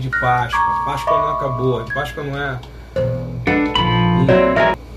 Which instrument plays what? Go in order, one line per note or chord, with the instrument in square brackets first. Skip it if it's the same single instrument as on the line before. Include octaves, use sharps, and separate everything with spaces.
[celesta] F6 F#6 A#6
A#5 C#6 D6 G#6
D#5 E5 B5 C#6 D6
G#6
[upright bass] E2 B2 [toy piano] C5
[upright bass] G#3 [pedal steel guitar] D4 [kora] A4 B4 F#5
[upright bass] A#1 D#4 [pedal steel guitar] F3 B5
[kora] F#3 E4 [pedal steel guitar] C4 [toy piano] C#5 D5 A#5
[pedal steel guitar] E3 G#5 [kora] G#3 E4 A#4 [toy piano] E5